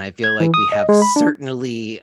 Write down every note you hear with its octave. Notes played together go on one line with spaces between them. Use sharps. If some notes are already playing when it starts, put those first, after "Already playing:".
G#6
E3
D#6
D#5
G#3
B5
D4